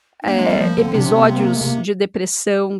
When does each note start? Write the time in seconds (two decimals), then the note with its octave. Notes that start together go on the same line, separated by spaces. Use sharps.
0.22 D#4
0.27 A#3 D4
0.38 G#3 C4
0.49 G3 A#3
0.57 G#3
0.61 F3 A#3
0.72 A#3
0.78 D3
0.83 C4
0.94 C3 D4
1.05 C4
1.17 A#3
1.26 C4
1.36 A#3
1.56 G#3
1.61 C3 A#3